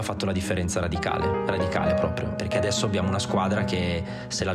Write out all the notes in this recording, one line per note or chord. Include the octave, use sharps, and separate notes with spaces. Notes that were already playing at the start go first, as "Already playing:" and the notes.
Already playing: G#2
G3
G#2
G3
E2 G4
G4
B2 G3 A#4
G#4
E2 A#4
C#5
B2 G3 D#5
D#5
B2
G#3
B2 D#5
G#3
B2
G3
B2
G3
B2
G#3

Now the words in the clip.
ha fatto la differenza radicale, radicale proprio, perché adesso abbiamo una squadra che se la